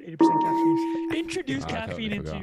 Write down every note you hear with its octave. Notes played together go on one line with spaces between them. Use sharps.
E4